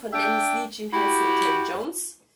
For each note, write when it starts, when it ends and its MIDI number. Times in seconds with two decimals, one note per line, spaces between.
0.13 0.62 62
0.13 0.62 76
0.13 0.62 79
0.93 1.79 64
0.93 1.79 66
0.93 1.79 67